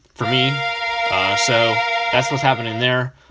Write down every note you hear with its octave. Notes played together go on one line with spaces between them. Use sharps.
A#4 F5